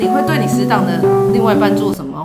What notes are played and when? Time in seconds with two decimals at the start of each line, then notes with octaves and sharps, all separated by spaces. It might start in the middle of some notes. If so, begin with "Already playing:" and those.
0.02 A3 F#4
0.28 C#3
0.53 B3
0.78 G3
1.03 B2 G4
1.29 G#3
1.54 D4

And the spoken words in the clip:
你会对你死党的另外一半做什么？